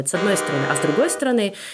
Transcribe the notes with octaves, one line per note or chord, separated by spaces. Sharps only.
G#2 A#3 G4 B4 D#5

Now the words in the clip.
Это с одной стороны. А с другой стороны,